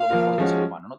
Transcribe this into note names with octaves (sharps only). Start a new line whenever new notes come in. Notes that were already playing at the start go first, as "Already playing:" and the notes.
Already playing: F5
F3 A#3 F4 A#4
F3 G#3 C#4 F#4